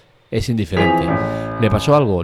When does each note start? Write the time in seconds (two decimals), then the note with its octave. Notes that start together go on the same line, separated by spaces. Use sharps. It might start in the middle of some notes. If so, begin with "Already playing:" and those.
0.76 E3 F3 C4 G#4 B6 F7
1.08 A1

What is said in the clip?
es indiferente. ¿Le pasó algo?